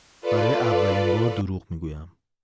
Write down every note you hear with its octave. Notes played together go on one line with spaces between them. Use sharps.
F4 A4 B4 D5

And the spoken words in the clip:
برای اولین بار دروغ می‌گویم.